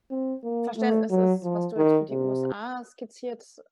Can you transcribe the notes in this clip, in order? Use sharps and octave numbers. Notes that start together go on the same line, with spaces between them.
C4
A#3
A3
F#3
F3
D#3
C3